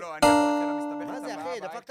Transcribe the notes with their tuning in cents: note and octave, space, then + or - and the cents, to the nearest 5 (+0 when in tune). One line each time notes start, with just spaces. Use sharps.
D4 +0 A#4 +0 F5 -10